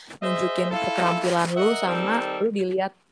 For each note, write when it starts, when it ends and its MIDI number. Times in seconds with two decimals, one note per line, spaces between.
0.22 0.70 68
0.22 0.70 72
0.22 0.70 75
0.22 0.70 76
0.71 1.27 64
0.71 1.27 65
0.71 1.27 69
1.56 1.83 70
1.56 1.83 75
1.56 1.83 76
1.56 1.83 78
1.87 2.38 51
1.87 2.38 55
1.87 2.38 60
1.87 2.38 69